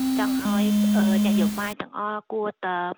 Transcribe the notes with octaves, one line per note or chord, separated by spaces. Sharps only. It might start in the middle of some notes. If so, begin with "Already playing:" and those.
Already playing: C4
G#3